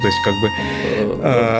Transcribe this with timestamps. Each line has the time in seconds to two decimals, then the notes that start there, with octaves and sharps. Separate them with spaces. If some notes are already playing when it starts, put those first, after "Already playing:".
Already playing: F2 A#5
0.57 D#2 C#3 G#3 D#4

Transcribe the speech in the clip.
то есть как бы Э, А,